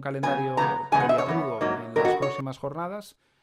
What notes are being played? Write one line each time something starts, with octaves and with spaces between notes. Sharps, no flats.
C#3 F#3 B3 G#5
C#3 E3 G#3 B3 A#5
E2 C#3 G#3 B3 G#5
F#5
E5
C#5
F#2 E3 B3
G#2 F#3 A#3
G#2 D#3 F#3 B3 A#4
F#4
C#5